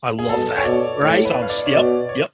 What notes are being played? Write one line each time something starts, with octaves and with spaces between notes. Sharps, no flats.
G#4
B2 A4
C#5
B2 D5
A2 C#5
B4
F5
D5
C#5
B2 D5
C#5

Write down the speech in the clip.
I love that. Right? That sounds. Yep.